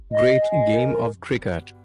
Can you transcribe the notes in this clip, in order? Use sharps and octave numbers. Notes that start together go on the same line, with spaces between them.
D#5
G#5
A#4